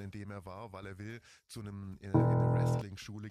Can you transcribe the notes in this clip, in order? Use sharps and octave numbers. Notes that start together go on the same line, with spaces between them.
E1